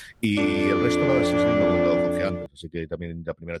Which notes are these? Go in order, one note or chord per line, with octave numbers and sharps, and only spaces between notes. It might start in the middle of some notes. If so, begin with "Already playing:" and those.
F2 D4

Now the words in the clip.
Y el resto, nada, sí, lo ha comentado Jorge antes, así que también la primera